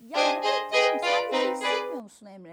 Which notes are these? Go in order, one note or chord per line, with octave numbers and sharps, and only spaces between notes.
D4 G4 C5 D#5 G#5
G#4 C5 D#5
G#4 B4 D#5 G5
F4 B4 D5
C4 D#4 B4
G#4 B4 D5